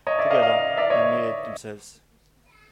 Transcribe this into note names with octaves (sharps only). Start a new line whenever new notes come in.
C#5 D#5
D5 E5
D#5 F5
D#5 F5
D5 E5
C#5 D#5